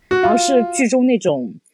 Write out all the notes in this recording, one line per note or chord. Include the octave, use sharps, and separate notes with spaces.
F#4
F4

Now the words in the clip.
而是剧中那种。